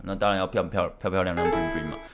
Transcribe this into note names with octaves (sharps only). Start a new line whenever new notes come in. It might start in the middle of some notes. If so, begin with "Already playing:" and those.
G#4
A4
E4